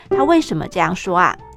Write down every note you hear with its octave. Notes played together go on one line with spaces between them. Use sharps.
G4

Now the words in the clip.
他为什么这样说啊？